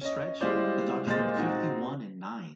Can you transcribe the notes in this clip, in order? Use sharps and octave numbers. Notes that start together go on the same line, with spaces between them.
C#4 D#5
G3 G#3 E4 F4 C5 D5
A#2 G#3 C5 D#5 A6
C4 D#4 F#4